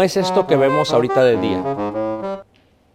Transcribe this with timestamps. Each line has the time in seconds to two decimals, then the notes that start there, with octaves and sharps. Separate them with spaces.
0.21 F#3
0.48 C#3
0.68 C5
0.89 D#3
1.09 G4
1.21 F#6
1.33 F#2
1.64 C#3
1.76 G#2
1.94 A2
2.22 G3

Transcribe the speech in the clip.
es esto que vemos ahorita de día,